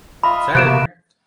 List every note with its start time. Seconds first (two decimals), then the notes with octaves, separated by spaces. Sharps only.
0.23 F4 D#5 E5 B5
0.55 C3 A#3 B3 F#4 F#6 D7 E7